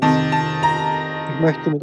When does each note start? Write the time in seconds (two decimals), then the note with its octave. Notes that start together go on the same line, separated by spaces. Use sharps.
0.02 F2 C3 D#3 A5
0.32 A5
0.63 A#5